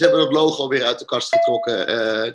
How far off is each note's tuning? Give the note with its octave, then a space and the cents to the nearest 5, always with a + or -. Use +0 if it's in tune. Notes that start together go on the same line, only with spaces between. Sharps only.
C5 +5
E5 +40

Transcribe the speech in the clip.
hebben we het logo weer uit de kast getrokken, een